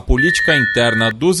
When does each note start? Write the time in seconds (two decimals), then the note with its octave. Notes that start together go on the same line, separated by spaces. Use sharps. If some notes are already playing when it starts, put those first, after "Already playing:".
0.18 A6
0.29 A#6
0.39 A#6
0.50 F#6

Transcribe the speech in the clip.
política interna dos